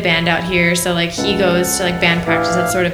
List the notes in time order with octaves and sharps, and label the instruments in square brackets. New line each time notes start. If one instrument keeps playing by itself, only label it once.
[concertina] E4
[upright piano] C#2 [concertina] A4 F#5
[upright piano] A2 [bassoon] E3 [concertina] D4 E4 G4 [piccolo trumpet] F5